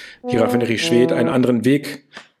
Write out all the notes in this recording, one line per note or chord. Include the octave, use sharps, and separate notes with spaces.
B3
E3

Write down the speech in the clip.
die Raffinerie Schwed einen anderen Weg